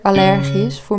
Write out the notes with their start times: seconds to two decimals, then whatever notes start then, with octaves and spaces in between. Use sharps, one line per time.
0.16 C#3 C#4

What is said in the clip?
allergisch voor